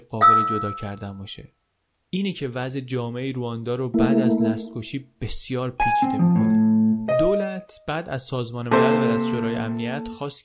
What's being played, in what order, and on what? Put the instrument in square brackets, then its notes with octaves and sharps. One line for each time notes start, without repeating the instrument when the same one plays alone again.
[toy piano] F5 D#6 E6
[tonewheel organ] A3 A#3 E4
[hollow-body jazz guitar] G#5
C4
F3
A2
D#5
[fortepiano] C3 C5 [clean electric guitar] A#3 B4 G#5 [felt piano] A4